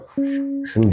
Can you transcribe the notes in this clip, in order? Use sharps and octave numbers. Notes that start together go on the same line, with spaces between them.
C#4